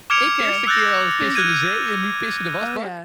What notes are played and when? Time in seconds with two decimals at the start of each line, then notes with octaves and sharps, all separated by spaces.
0.10 D6 F6 G#6 C#7 D7 F7
0.67 E6 F#6 G6 A6 A#6
1.35 F6 F#6 G#6 D#7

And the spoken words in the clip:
ik. eh, Eerste keer al pissen pis- in de zee en nu pissen in de wasbak. Oh, ja.